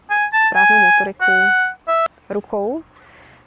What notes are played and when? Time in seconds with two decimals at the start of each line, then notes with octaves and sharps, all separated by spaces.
0.10 G#5
0.33 A5
0.55 G#5
1.21 F#5
1.88 E5